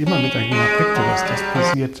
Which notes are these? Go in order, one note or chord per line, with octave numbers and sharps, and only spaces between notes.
C#4
G#3
F#3
G3
F3